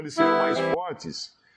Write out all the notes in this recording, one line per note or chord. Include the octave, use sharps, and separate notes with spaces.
G3 B3 E4
E3 G3 C4 E4